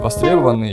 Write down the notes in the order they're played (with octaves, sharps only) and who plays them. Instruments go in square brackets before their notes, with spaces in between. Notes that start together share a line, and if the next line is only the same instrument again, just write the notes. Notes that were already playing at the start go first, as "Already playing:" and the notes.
Already playing: [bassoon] G#3
[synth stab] F4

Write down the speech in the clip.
востребованы,